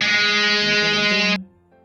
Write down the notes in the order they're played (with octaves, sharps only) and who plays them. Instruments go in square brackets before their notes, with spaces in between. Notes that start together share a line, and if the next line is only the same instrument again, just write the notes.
[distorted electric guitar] G#3